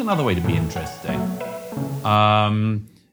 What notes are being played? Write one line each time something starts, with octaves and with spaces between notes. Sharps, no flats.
F#5 B5
A2 E3 A3
C#5 F#5
B2 F#3 A3
B4 E5
C#3 A3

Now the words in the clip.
another way to be interesting. Um,